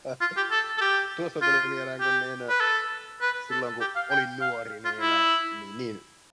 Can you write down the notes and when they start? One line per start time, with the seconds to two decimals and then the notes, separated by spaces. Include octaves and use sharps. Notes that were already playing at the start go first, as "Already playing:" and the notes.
0.21 F4
0.37 G4
0.51 A4
0.77 A4
0.81 G4
1.42 F4
2.00 G4
2.49 B4
2.61 A4
3.21 B4
3.50 A4
3.81 G4
3.96 F5
4.11 G5
4.41 F5
4.85 F4
5.01 E4